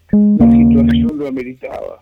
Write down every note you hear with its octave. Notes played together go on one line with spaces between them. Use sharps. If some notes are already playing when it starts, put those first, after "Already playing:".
G#3
D#2 C#3 A#3